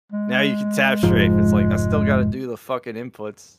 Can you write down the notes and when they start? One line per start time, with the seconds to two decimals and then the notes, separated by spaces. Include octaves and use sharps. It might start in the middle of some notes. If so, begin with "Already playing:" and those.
0.12 G#3
1.03 F1 G#2 F3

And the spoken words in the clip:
Now you can tap strafe. It's like I still got to do the fucking inputs.